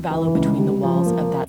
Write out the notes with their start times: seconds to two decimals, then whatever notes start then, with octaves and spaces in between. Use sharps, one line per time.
0.10 E3
0.35 C#2
0.59 G3
0.83 F3
1.06 A#3